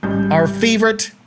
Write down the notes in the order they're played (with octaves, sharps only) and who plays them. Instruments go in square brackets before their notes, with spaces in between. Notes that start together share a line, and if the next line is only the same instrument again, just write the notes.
[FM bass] G#1 [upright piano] G3 G6 [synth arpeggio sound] G#3 C#4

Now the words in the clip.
our favorite